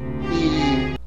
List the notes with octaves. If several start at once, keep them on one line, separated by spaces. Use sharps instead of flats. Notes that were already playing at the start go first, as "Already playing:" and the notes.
Already playing: D2 C3 F3
G4
G#4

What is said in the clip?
Y